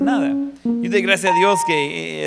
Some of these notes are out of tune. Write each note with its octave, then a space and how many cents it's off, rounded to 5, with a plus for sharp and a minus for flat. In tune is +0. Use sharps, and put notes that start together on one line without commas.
C#4 +5
A#3 +15
A#5 -10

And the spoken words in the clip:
nada. Yo doy gracias a Dios que